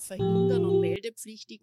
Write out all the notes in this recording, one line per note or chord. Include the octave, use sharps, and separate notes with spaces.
A2 F3 G4
G4
F4
G4